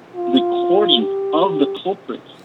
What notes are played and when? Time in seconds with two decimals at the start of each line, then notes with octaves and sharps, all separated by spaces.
0.15 F4
0.99 G4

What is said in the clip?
recordings of the culprits,